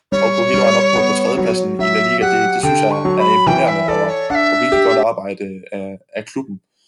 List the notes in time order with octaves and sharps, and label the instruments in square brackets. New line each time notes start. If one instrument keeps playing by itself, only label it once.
[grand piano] G3 [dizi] C#5
[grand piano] G3
B3
F#3
[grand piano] F#3 [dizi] E5
[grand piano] G4 [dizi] F#5
[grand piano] D3 [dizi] G5
[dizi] C#6
[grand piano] F#3
[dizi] B5
[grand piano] E3 [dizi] G5
[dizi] E5
[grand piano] A4 [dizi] D5
[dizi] C#5
[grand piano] D4 [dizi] E5 F#5
[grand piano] G4